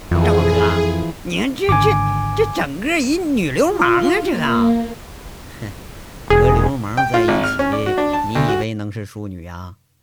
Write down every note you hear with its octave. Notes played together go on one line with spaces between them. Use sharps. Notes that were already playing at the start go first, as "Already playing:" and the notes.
F2 E3 F3 G#4
G#1 D3 G#5 D6
F4
A#3
E1 G#4
G5
F4
G#1
F6
C#4
D5
F#4
D4
A5
D2
F#4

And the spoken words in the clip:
：“赵哥，你看这这这整个一女流氓啊！这个，哼，和流氓在一起，你以为能是淑女呀？